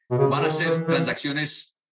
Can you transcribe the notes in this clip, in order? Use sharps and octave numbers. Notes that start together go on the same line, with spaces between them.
B2
C#3
D#3
E3
E3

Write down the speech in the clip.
van a ser transacciones